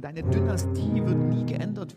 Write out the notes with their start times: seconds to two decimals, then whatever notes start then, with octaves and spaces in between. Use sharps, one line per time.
0.18 F#2 C3
0.77 B2 D#3 G#3